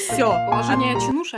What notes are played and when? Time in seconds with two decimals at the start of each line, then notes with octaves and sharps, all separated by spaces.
0.09 A#2 F5
0.31 F5
0.51 A#2 G#5
0.73 C6
0.95 G3 A#5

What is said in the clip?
все. Положение от... чинуша